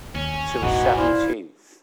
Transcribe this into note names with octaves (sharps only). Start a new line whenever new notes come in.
D#2 C#4
E1 A1 E2 B2 E3 D#4 F#4 F#5
E4 C5 D5 F5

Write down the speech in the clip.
till the 17th